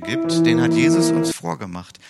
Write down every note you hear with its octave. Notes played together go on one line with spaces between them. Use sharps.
E4
E3
A#3
E4
A#3
A#3